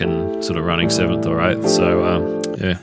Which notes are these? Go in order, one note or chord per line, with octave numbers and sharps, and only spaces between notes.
A3 E4 G4
A2 E3 G3
F3 A3 D4 G4